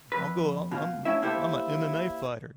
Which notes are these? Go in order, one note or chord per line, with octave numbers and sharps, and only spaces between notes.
F2 B4
B2 F4
A3 C#4 E4 E5
A#3 E4 G4 A4 C5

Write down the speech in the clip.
I'll go. I'm, I'm an MMA fighter.